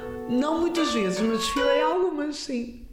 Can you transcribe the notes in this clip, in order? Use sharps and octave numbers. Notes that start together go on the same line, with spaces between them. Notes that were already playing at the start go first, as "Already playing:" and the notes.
Already playing: B3 F#4 A4
D5
C#5
B4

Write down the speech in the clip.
Não muitas vezes, mas desfilei algumas, sim.